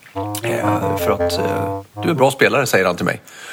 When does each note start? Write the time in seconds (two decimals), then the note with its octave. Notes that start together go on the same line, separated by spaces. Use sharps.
0.16 G2
0.23 G#2
0.42 A#2
0.62 G#2
0.81 G2
0.99 F2
1.19 F2
1.30 F2
1.37 G2
1.96 G#2
2.14 C3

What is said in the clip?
Eh, för att eh, du är en bra spelare, säger han till mig.